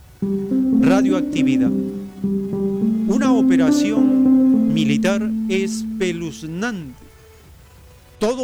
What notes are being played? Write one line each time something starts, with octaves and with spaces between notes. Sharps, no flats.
G3
C4
A3
C4
D4
D4
C4
G3
G3
G3
A3
C4
D4
C4
C4
A3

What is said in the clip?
Radioactividad. Una operación militar espeluznante. Todo